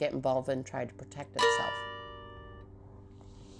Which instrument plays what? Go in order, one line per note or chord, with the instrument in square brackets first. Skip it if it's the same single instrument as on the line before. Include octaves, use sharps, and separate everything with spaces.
[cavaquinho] A#4 D5 B5